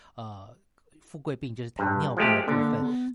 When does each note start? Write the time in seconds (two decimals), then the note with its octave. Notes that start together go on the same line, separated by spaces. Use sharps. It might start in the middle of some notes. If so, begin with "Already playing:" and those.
1.79 G2
2.17 F3 G#3 A3 G4
2.48 D3